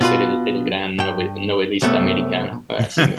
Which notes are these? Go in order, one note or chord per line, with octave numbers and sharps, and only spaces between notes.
B2 F4 B4
G2 G5
C2 F#2 A3 B3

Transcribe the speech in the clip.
ser el, el gran novelista americano, así,